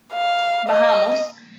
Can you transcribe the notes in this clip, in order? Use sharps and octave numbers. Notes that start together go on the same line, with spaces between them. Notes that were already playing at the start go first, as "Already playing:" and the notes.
F5
D#5